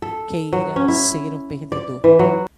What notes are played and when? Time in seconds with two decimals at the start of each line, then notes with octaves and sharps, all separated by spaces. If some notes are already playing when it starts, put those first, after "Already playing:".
0.02 A4
0.53 F#3
0.76 C#4
0.88 E4
1.72 D5
2.04 E3
2.19 F#3